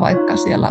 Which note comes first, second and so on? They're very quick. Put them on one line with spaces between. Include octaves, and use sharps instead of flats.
C#5 F4 D#4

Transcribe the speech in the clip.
vaikka siellä